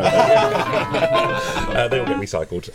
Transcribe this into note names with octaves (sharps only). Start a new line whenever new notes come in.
E5
E5
G#4
G#2
G2
E5
F4
C5
E4
C#5
F#3
C#4